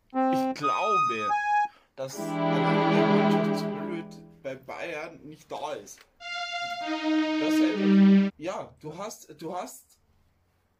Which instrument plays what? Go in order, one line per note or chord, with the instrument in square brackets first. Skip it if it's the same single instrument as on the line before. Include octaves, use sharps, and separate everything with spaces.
[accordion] C4
D#6
G#5
[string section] E3 G#3 D4 E4 G4
[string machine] F5
D#4
G3